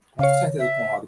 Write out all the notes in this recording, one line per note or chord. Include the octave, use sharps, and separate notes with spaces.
C#3 C#5 F5
E5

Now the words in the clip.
Com certeza, Conrado.